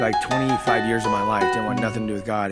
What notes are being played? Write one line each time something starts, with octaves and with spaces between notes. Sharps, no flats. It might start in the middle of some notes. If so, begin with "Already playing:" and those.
Already playing: F#4
G#5
D#5 A5
G#5
F#4 A5
B4
F#4
C#5